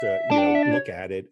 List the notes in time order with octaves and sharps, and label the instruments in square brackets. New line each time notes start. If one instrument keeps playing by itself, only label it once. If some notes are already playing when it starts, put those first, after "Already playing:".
Already playing: [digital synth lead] E5
[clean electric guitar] D4 [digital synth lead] A5
[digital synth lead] G5
F#5
E5
D5
C#5